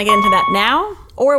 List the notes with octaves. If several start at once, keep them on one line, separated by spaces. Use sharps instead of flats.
C#6
C#6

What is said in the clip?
to get into that now, or